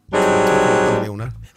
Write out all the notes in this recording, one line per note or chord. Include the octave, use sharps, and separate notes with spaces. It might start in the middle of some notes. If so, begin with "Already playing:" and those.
F#3 G3 C4 D4 D#4 G#4